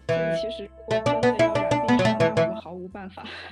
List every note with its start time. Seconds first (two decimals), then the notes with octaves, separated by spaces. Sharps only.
0.09 E3
0.91 A3
1.06 D4
1.23 B3
1.39 E4
1.55 D4
1.71 D4
1.88 B3
1.99 F#3
2.05 A3
2.20 E3
2.37 E3